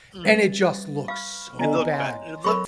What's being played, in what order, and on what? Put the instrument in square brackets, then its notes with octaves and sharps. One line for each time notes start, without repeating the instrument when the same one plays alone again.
[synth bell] G3 B4 A6
[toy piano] F5 [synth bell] B5 C#6 F6
[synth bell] B3 D5 [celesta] D#5 G#5 A#5
[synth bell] C#5 C6
[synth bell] F#3 A4 C#5 [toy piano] A#4 B5 C#6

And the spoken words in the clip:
and it just looks so. It bad. bad. It looked.